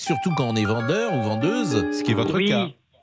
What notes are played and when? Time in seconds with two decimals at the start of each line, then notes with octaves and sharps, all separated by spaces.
0.06 G5
0.30 D6
0.65 F6
0.80 C#5
1.08 G5
1.41 D4
1.71 G#4
2.07 G2